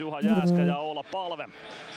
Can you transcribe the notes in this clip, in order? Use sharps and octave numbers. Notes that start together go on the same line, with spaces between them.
G#3
A3
F#3
F3